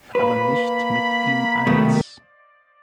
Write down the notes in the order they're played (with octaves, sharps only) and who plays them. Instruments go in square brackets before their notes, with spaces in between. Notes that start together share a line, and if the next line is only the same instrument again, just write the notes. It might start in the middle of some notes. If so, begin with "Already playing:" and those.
[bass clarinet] A#3 [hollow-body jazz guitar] B4 [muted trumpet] B5
[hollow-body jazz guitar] C2 B2 A3 [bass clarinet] D#3